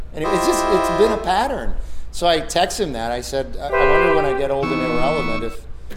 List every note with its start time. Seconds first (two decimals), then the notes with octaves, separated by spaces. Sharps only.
0.24 E4 F4 G4 C5 D#5 E5
3.71 G4 B4 C5 E5
4.63 E3 B3 D#4 C#6 E6